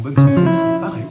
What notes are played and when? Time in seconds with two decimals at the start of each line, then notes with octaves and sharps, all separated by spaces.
0.18 C#3
0.27 C#4
0.37 F3
0.46 E4